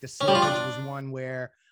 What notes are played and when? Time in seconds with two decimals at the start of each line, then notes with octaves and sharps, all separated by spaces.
0.21 C#4
0.28 G3
0.35 F4
0.42 D4